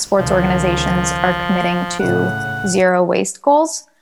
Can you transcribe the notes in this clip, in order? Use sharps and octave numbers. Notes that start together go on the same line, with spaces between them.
C#2 D#3 F3
A2 C#3 F#5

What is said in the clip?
sports organizations are committing to zero waste goals.